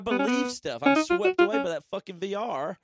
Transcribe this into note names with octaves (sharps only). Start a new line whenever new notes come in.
B3
C#4
B3
C#4
D#4
F4
F#4
F4
C#4